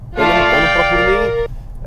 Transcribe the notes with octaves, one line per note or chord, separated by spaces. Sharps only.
A3 F4 D5 F5
G5
A#4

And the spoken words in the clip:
Eu não, eu não procuro nem, uh,